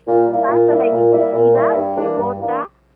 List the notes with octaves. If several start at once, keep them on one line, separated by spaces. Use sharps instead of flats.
A#2
G3 A#3 E4
A#2
G3 A#3 E4
A#2
G3 A#3 E4
A#2
G3 A#3 E4
G2
E3 A#3 D4
G2
E3 A#3 D4